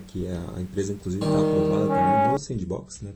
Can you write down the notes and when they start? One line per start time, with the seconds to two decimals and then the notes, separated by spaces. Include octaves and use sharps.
1.21 D#3 G3
1.89 C#4